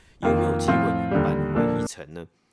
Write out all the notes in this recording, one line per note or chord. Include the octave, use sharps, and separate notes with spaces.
F2 D#3 A#3 F4
A2 F3 C4 F4
D#2 D3 G3
A#2 F3 A#3 D4 A4